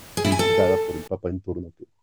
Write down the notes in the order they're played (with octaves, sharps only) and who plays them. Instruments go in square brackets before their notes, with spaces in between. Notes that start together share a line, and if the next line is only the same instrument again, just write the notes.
[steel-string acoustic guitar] G#4
E4
G#5
A4